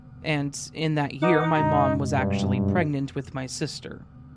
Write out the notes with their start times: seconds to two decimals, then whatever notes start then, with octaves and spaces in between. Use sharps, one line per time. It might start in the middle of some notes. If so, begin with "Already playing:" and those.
1.22 D#4 B4 F#5 D6
1.58 F#2 B2 G#3
2.17 G2